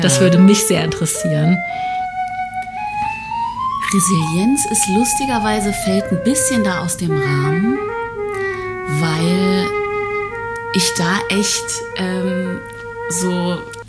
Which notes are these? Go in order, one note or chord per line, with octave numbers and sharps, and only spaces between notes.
C#5
A4
A4
G4
A4
D#5
F5
F#5
G#5
A5
A#5
B5
C6
C#6
D6
C#6
G#5
F#5
F5
E5
C5
C#5
C5
G4
F#4
G4
G4
G#4
A#4
G#4
G4
F#4
A4
G#4
A#4
B4
B4
C5
A#4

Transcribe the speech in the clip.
das würde mich sehr interessieren. Resilienz ist lustigerweise fällt ein bisschen da aus dem Rahmen, weil ich da echt ähm, so,